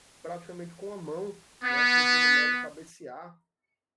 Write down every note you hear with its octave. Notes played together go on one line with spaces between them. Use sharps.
B3